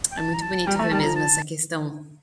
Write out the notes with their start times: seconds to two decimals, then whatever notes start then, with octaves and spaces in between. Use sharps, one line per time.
0.12 G5
0.17 A5
0.34 A#5
0.42 A5
0.67 G3 G5
0.75 A#5
0.79 A3
0.83 A5
0.91 G3
0.95 A5
1.00 F3 A#5
1.16 A5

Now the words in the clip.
É muito bonito ver mesmo essa questão